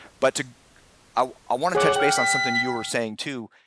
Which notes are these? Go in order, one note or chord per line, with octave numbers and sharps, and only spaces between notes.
G#4 C#5 F#5 D6
G5 F6
B6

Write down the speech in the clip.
But to I, I want to touch base on something you were saying too